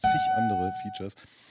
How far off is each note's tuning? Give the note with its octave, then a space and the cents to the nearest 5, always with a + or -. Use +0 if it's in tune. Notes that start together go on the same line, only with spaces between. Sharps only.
F#5 +20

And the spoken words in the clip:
zig andere Features.